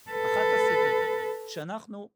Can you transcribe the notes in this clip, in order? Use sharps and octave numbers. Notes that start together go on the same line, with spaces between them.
A4 B4